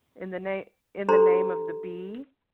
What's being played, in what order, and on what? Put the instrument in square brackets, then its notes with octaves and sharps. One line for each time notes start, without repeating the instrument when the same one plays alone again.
[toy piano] D4 G4 A4 C5 A#5 C6